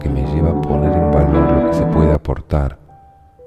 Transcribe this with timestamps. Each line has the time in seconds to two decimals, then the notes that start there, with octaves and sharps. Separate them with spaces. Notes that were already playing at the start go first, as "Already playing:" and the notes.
Already playing: D2
0.09 D3 A3 F#4
0.24 D2
0.40 D3 A3 F#4
0.55 D3
0.70 A3 F#4 D5
0.86 D3
1.01 A3 F#4 D5
1.17 E2
1.31 E3 B3 E4 D5
1.46 E2
1.61 E3 B3 E4 D5
1.77 D3
1.92 A3 E4 D5